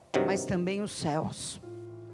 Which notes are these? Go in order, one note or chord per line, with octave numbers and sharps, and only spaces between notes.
G2 C3 D#3 F#3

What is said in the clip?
mas também os céus.